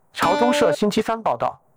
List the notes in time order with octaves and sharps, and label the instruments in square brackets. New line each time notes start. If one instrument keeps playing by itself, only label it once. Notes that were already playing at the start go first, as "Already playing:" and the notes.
[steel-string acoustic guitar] D4